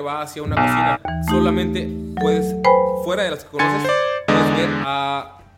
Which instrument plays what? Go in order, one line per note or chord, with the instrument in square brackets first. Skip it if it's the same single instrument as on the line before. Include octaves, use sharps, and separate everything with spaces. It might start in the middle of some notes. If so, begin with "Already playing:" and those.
[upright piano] B1
[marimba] D#2 E3
A3 D#4 G4
F#3 A4
B4 C5 G5 G#5 B5
[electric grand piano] D3 G#5 C6 G#6 A6 C#7
C5 D5
E2 D3 G#3 G#4 D5 D#5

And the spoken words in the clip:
va hacia una cocina. Solamente puedes, fuera de las que conoces, puedes ver a